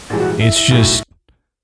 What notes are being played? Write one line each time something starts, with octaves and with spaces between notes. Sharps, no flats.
A#1 G#2 E3 G3
F#4
E4
E4
B1 A2 F#3